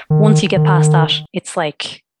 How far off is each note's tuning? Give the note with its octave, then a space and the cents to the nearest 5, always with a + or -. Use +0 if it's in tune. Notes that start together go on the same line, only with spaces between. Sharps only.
D#3 -25
D#3 -35